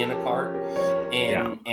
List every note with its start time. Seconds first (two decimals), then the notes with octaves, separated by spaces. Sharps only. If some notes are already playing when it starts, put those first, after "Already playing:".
Already playing: F3 A4
0.09 C#4 G4 A#4
0.32 F3
0.54 C#4 G4 A#4
0.76 F3 C#5
0.98 C#4 G4 A#4
1.20 F3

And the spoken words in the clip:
in a cart and yeah.